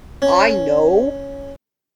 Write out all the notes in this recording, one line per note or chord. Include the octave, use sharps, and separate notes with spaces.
C#4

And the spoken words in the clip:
I know